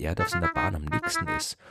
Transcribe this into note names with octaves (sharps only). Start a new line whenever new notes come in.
A4
F4
E4
D#4
D#4
F4
E4
D#4